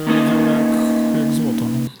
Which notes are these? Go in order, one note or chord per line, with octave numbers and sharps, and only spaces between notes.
A#3 B3 C#4 D#4 D#5